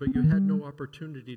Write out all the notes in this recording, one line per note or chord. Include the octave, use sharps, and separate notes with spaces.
C4
B3
D#3
G3